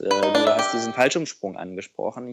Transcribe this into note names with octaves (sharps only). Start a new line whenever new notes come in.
B4
D#4
D4
E5
G4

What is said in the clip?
Äh, du hast diesen Fallschirmsprung angesprochen.